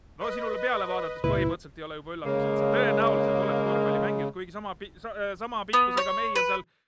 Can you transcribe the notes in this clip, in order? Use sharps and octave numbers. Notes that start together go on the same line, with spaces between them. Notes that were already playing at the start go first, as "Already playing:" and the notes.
B4 D#5
G#1 C#2 A#2 E4 B4
C#3 G#3 A#3 C#5
B3
C#5
B4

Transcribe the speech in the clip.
no sinule peale vaadates põhimõtteliselt ei ole juba üllatus, et sa tõenäoliselt oled korvpalli mänginud, kuigi sama, äh, sama pikkusega mehi on seal